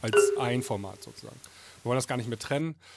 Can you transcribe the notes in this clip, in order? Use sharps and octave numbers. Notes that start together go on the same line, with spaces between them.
G4 G#4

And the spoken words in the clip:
Als ein Format sozusagen. Wir wollen das gar nicht mehr trennen.